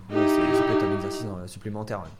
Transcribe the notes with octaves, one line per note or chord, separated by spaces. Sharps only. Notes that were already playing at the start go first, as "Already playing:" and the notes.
D#4 E4 G4